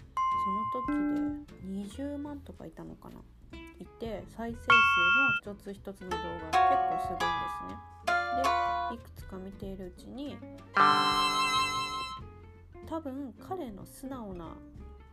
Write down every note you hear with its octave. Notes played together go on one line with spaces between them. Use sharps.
C6
D4
C#6 F6 E7
A4
F4 F#4 C#5
G#4 B5 D6
F4 D5 F5
F4 B4 C#6
D3 G3 C6 E6